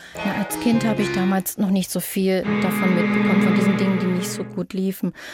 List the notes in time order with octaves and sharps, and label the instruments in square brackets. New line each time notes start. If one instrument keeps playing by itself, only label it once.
[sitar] E2 A2 G#3 [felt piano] D#5 A5
[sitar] E3 G#4 [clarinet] D#4
[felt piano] C#2 [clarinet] C5
[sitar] B2 A#3 [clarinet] F4
[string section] B2 D3 G#3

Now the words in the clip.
Na, als Kind habe ich damals noch nicht so viel davon mitbekommen, von diesen Dingen, die nicht so gut liefen.